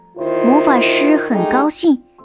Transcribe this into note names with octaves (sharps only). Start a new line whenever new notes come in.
D#2 D#3 E4 F4 C5
G#3 A3 D#4 G4